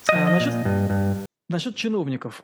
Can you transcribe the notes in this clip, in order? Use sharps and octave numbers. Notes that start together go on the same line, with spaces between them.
D#5
F3
D#5
A#2
G2
G2